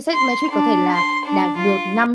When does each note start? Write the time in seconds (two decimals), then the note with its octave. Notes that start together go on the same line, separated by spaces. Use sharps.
0.14 C6
0.51 D4
0.95 C6
1.25 D4
1.57 F4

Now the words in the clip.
success metric có thể là đạt được 5